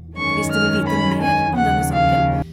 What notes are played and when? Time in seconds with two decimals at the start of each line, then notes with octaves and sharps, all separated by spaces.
0.16 F#2 D#3 G#3 C#4 C#6
0.51 F6
0.86 B5
1.22 G#5
1.56 D#2 C#3 F3 F#5
1.92 F5